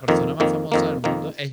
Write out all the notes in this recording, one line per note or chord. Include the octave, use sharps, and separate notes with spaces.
F2 D#3 A#3
F2 D#3 A#3
F2 D#3 A#3
F2 D#3 A#3